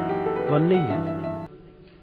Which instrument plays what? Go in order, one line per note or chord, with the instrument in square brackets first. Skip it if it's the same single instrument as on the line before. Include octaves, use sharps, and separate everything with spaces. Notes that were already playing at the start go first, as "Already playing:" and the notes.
Already playing: [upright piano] F#2 E3 D#4 E4 F#4
G4
A4
B4
G4
F#5
G2 E3 E5
E5
E5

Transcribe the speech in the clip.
ظنية.